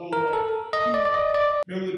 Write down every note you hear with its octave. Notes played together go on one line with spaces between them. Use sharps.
A#4
A4
D#5
D5
D5
D#5
D5